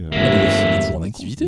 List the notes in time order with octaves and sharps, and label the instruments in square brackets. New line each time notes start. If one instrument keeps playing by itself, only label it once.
[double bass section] G1 F2 [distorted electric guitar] G#3 A#3 [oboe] E5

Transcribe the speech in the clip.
euh, Ah, mais il est il est toujours en activité.